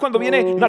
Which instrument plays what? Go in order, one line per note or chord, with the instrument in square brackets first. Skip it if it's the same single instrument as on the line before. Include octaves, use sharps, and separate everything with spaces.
[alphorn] F#3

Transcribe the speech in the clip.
cuando viene una